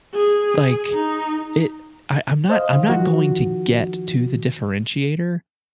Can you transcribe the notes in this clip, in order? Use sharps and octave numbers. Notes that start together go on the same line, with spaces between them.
G#4
D#4
C5 D#5 F5
D#3
D#3 F3 F#4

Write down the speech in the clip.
like it. I, I'm not I'm not going to get to the differentiator